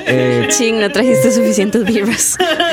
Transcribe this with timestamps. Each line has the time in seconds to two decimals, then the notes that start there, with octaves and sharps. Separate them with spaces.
0.12 G#4
1.01 C5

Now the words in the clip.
eh, Ching, no trajiste suficientes birras.